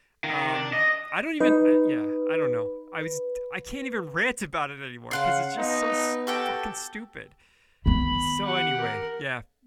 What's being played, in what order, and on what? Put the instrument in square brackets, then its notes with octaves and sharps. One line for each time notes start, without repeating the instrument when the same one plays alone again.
[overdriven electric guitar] D#3
D4
D#5
[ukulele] D#4 [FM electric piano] B4
[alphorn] C#3 [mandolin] F5 F#5 C6
[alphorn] B3 [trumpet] D#4
[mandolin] F#4 A4 G5 [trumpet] G4
[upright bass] D#3 B3 [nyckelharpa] B5
[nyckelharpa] G4 F#5
A#4